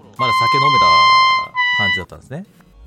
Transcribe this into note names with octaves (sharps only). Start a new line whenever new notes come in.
C6
C6
B5